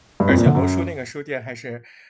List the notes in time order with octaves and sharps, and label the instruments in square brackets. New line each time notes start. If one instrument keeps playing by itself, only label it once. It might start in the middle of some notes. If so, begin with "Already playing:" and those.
[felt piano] G2
F2
A#2
D3
F#2